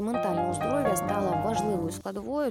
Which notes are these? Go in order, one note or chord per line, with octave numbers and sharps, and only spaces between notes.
F3 D#5 G5
G2
F5 G#5
G#1
D#5 G5
G#1
F3 C#5 F5
G2
D#5 G5
G#1
F5 G#5
G#1
F3 F5 G#5
G2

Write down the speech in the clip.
ментального здоров'я стала важливою складовою.